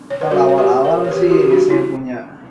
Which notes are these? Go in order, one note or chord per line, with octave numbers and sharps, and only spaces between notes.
C#5
B4
G3 F#4 A#4
C#5
G4 B4
A#3
A#4 C#5
C#5
E3 G4 B4
F#4
E4 G4
G4
G3 D4 F#4
E4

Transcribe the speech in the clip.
kalau awal-awal sih saya punya